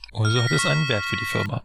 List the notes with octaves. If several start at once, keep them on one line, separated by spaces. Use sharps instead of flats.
F6
A#6
B6
C#6